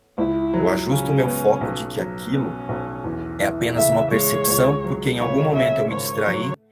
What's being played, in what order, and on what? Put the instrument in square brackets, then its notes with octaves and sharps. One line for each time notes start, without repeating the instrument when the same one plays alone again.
[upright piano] C#2 [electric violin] E4
[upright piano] F#3
[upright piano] C#3 [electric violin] C#4
[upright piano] B3
B1
F#3
[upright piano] B2 [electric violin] C#4
[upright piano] B1
E2
E3
[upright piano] C#3 [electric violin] E5
[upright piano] G#3 [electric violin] C#5
[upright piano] C#2
F#3
[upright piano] C#3 [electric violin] C#5
[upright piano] C#4 [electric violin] E5
[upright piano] G#1 [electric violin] C#5
[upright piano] F#3